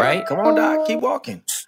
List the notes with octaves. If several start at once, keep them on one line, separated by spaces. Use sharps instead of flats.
E5
D#4